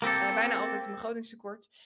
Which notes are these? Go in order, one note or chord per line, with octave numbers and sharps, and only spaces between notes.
A#3 C4 G4 A4